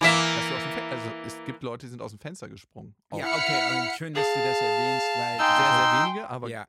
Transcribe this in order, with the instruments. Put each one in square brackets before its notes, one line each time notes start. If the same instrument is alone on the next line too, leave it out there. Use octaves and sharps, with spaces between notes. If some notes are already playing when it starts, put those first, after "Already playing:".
[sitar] E3 A#3 E5
[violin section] E4 F#5 F6 B6 C#7
[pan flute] G#4 [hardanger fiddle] F5 A5
[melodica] D#4 E6 [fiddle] G5 C6 [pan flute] G#5